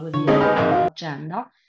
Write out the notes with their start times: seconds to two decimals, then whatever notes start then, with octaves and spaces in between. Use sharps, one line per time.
0.14 D3 C#5
0.27 G#3 A3 C4 C#4 D#4
0.41 B3 G4 G#5 B5 F6
0.56 A#1 F2 G#2 A#4 E5
0.72 F#4 F5